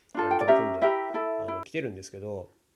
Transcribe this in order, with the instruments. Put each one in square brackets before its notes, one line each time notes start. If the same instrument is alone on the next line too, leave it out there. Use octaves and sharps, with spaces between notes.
[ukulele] D4 F4 A4
G5
D5
C#4 G4 A#4 E5
E4 G4 A#4 E5
E4 A4
E4